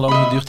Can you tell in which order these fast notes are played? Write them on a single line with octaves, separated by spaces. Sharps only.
B5 D#5 E5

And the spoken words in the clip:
lang geduurd.